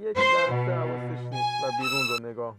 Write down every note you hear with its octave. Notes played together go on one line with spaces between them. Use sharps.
C5
B2
G#5
E6